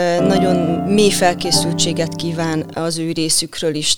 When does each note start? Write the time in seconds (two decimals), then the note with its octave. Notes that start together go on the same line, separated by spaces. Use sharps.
0.18 F2 D3 F3 C4 E5
0.35 F5
0.52 E5
0.69 F5
1.45 G5
1.53 G2 E3 G3 D4 A5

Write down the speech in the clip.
nagyon mély felkészültséget kíván az ő részükről is.